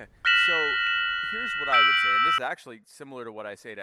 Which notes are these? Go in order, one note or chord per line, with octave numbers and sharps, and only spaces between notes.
F6 F#6 A#6 B6 E7 F#7
E7
E6 G6 B6 D7 F#7